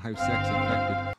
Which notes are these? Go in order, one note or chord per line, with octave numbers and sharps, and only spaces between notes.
G1 C4 F5